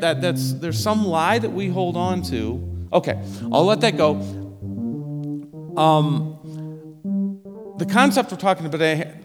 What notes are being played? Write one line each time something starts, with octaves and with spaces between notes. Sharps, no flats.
C3
A2
G2
G2
A2
A#2
C3
A#2
G2
F2
G2
A#2
C3
D3
D#3
D3
G2
G2
A#2
D3
D#3
F3
D#3
D#3
G3
G3
A3
G3